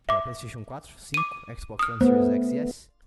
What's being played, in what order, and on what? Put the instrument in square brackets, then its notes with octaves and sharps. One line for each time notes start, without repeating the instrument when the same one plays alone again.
[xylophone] E5 D6
D6 D#7
D#6 F6
[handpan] A3 B3 [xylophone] C5